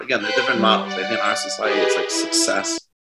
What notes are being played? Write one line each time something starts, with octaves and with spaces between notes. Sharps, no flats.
B4 C5 G5 F#6 G6
G3
D5 F#5
G4 G#4 B4 D#5
E4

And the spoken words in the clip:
Again they're different models. I think in our society it's like success